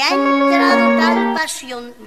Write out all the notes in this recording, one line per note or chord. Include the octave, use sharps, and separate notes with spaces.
C#4 C#5
C#5
C#5
A#4
A#3 C#5
C#5
A4
G4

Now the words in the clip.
ha entrado tal pasión